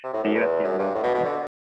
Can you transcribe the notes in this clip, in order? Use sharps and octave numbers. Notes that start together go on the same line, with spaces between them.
C3
A2
F#2
E2
F#2
G2
A2
B2
B2
D3